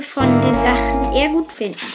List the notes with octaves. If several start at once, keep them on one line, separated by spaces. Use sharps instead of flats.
G#2 D3 G3 A#3 E4
G#1 C#4 E4 G#5